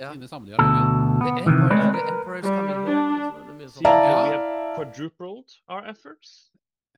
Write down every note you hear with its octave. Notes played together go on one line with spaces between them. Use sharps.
D2 B2 A4
B3
C3 D#3 E3
G#3 A3 C4 B4 C#5 D5
A#4 B4
G3
D4
E4 D5 E5 F5 A5 A#5